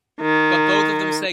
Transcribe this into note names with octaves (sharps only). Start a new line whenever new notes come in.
D#3